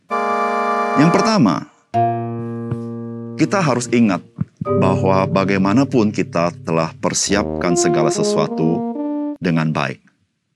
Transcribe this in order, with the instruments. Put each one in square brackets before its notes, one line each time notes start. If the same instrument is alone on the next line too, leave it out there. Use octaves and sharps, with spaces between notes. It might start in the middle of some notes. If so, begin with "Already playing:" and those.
[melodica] G#3 A#3 D5 D6
[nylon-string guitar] A#2 [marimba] F5
[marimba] G#2 C#3 B3 G4 D5 D#6
[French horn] D#2
F4
G#3
A#3
D4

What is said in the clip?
Yang pertama, kita harus ingat bahwa bagaimanapun kita telah persiapkan segala sesuatu dengan baik,